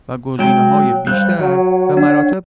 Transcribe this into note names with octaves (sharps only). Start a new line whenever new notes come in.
F#3 G#3 G5
G3 C5 F5 F#6 G6
F#3 C#5 F#5
D4